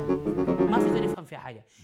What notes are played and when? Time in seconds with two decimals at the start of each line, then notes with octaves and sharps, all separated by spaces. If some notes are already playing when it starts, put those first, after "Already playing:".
Already playing: D3
0.08 F#2
0.25 G#2 F3
0.37 F#2 F3
0.47 F2 F#3
0.58 F#2 F3
0.67 G#3
0.76 G#2 F#3
0.84 F3
0.92 D3